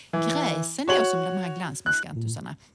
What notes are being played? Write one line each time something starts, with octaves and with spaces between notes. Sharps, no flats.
E3
F#4 C#5 F#7
F#6